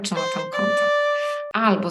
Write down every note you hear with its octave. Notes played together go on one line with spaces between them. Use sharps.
C5
D5